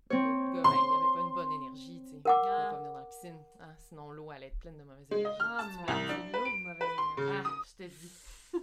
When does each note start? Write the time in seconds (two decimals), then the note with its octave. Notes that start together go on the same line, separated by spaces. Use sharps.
0.10 C4 C#5
0.64 C6
2.25 A#4 F#5 D6
5.11 G#3
5.25 D#5
5.40 F6
5.59 A5
5.88 C2
6.09 D4
6.34 B4
6.45 D7
6.81 B4
6.98 C6
7.17 C#3
7.45 D#6